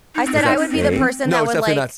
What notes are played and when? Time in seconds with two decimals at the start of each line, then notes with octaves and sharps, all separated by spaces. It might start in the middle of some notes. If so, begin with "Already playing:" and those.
0.15 D#4
0.26 C4
0.37 D#4
0.48 D#4
0.59 C#4
0.70 C4
0.81 A3
0.92 C4